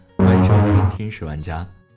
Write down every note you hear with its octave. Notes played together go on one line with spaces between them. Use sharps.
F#2
G#2
F#2